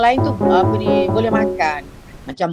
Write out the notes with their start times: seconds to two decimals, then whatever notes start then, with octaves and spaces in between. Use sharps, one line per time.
0.18 A2
0.41 G#3 C#4 F#4
0.63 A2
0.86 G#3 C#4 F#4
1.08 A2
1.31 G#3 C#4 F#4